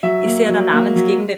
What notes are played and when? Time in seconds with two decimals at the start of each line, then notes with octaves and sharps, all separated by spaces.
0.03 F#3 E5
0.26 A#3
0.49 F#3
0.73 A#3
0.96 F#3